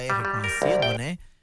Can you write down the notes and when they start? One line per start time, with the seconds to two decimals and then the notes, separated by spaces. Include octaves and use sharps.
0.10 G3
0.25 G3
0.44 A#4
0.62 C2
0.82 G5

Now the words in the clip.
é reconhecido, né?